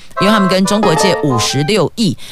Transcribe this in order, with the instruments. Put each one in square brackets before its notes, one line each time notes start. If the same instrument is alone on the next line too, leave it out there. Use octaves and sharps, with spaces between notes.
[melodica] C5 C#5 E5
B4 D5
[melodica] A#3 A#5 [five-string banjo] G#4
[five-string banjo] A4 D#5
[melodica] G#3 B3
G5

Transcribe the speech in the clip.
因为他们跟中国借五十六亿，